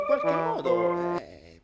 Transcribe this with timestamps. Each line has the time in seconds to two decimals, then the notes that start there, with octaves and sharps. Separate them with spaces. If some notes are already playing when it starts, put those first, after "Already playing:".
Already playing: D5
0.25 E3
0.65 F3 C5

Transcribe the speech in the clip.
qualche modo eh,